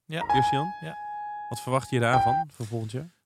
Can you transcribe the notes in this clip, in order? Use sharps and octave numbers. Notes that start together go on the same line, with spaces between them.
A#5
G#5
G5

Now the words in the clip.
Ja. Kirstian. Ja. Wat verwacht je daarvan voor volgend jaar?